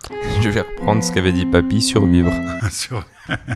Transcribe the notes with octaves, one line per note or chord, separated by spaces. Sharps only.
G#4
F3 B3
C4
F2
E5